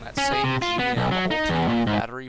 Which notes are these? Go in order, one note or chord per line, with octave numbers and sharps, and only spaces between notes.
C#4
G#4
C3
F4
B3
B1
F#3
D#4
E2
A#2
G#2